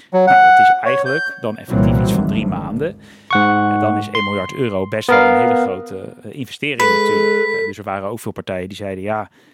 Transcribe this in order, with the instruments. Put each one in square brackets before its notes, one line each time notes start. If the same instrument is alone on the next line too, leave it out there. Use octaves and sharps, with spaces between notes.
[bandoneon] F#3
F#5
C#5
G6
[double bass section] C2 A#2 E3 F#3 G3 C4
G#1 D2
[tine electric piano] G#2 F#5 C#6
C6
B3 A#4 F5
[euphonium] G#3 [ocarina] A4 [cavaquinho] B4 [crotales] B6